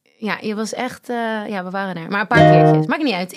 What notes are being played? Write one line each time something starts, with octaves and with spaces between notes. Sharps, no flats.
D#3 F#4 D#5 F5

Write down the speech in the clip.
Ja, je was echt... eh, ja, we waren er. Maar een paar keertjes. Maakt niet uit.